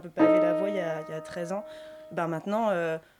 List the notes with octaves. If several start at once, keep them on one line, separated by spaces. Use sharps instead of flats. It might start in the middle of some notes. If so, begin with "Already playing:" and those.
D#4 A4 D#5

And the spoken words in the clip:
peu pavé la voie il y a, il y a 13 ans. Ben maintenant. euh,